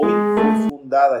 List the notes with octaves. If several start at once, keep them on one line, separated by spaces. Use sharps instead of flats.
G#3
A3